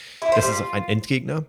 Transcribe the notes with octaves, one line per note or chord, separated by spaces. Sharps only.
E4
C5
G3
F4